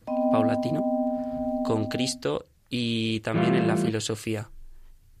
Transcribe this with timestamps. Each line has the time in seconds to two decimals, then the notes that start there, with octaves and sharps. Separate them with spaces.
0.07 B3 C4 D#5 G5
3.34 E3 G3 A3 D#4 F4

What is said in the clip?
paulatino con Cristo y también en la filosofía